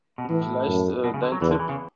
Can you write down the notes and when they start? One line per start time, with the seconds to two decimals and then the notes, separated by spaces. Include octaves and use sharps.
0.18 B2
0.29 A2 E3
0.67 F#2
1.04 B2
1.14 C#3
1.22 D3
1.32 F#3
1.41 E2 E3
1.51 D3
1.59 E3
1.69 C#3